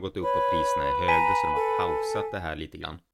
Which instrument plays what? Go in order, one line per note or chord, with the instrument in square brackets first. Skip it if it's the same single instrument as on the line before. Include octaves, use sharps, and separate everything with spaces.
[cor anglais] B4 [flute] C#5
[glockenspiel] G#5 B6 D#7 [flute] A#5
[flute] A4